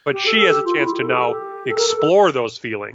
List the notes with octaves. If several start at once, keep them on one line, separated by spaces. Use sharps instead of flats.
G4
A4
A4
G4
F4
E4
G4
A4
G4
A4
G4
A4
A#4
A4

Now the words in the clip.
but she has a chance to now explore those feelings.